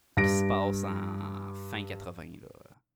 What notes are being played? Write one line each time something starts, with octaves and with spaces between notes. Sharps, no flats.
G2 A#6 D7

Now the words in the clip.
qui se passe en fin 80. Là.